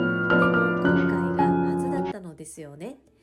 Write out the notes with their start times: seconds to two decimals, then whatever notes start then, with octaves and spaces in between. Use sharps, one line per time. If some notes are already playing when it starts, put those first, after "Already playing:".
Already playing: A2 F3 B3 D4 F6
0.30 A2 F3 B3 D4 F6
0.42 D6
0.54 F6
0.84 F#2 C#3 F3 F#6
1.39 F#2 C#3 F3 G#5
1.95 F#3